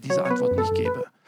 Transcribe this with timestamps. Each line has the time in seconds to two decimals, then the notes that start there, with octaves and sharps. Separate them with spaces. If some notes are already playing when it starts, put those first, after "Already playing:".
0.10 F#3 C#5
0.25 C#5
0.30 B3 B4
0.51 F#2
0.58 A4
0.71 F#2
0.85 B4